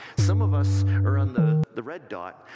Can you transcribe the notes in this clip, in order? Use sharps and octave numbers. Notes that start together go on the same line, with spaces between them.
G2
D#3